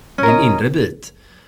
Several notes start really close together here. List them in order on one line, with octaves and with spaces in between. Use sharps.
C#4 A#4 D#5